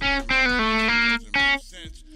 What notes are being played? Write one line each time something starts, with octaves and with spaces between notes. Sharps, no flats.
C#4
C4
B3
A3
A#3
C#4